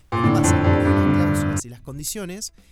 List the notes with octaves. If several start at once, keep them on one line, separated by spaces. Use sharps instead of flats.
A#2
A2 D3
F2
F2 G3 D4
G2
D3